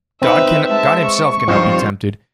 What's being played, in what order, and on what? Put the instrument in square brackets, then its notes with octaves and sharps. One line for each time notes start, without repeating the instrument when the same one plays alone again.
[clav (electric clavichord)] C4 [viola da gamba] D#4 B4 [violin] E5
[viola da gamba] G#3 [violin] E5 A5
[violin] C#6
[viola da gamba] G2 F4 C5 [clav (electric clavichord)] F3 C4 D#4